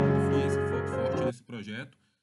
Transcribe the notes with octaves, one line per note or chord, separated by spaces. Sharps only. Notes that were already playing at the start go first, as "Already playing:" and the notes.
Already playing: F#2 C#3 G#3 C#4
G#4
G#4
G#4
A#4
C5
D#3 F#3 C5